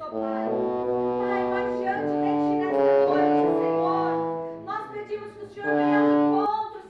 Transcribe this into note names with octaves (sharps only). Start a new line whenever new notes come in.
A2
B2
B2
D3
C#3
D3
E3
D3